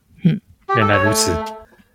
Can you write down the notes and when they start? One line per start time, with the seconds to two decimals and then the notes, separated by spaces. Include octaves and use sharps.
0.69 G4
0.81 A4
0.93 C#5
1.05 A3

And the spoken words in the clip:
嗯，原来如此，